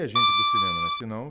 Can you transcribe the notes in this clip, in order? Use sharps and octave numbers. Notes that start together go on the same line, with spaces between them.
D6